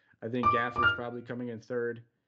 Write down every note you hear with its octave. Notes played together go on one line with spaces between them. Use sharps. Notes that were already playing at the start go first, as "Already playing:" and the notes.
D6
D6
F6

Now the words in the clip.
I think Gafford's probably coming in third,